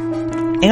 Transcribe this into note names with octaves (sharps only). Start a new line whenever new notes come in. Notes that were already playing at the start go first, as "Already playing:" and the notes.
Already playing: E4
D#4
E4
E4